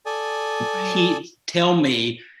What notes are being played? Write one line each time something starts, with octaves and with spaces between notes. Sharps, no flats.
A4 D5 G#5 D#6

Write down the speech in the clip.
Right. He, tell me